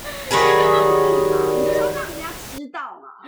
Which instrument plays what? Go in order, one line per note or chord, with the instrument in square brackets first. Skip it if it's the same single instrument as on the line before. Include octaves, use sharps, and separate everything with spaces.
[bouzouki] D#3 F#3 G3 G#4